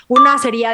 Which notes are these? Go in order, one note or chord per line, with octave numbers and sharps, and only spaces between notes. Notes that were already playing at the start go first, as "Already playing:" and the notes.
D6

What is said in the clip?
una sería